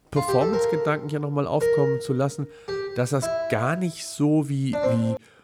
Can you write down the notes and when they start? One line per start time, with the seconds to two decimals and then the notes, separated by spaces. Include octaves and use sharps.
0.16 F4
0.28 G4
0.41 A4
0.53 A#4
1.61 A#4
2.68 G4
3.22 E4
4.73 D4
4.83 C4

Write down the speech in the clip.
Performance-Gedanken hier nochmal aufkommen zu lassen, dass das gar nicht so wie, wie,